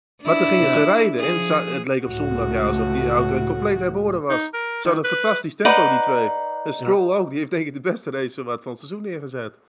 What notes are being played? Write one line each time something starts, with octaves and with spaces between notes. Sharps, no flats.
D4 E4
F3 G#4
C#2 A2 A3 F#4
D#4
A#4
D#3
B4
D#4 B4 D5 F#5